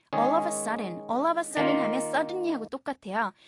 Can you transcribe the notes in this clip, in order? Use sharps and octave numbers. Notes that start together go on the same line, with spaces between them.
D#3 G#3 C#4 G#4
D#3 A#3 F4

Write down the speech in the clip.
All of a sudden. All of a sudden 하면 suddenly 하고 똑같아요.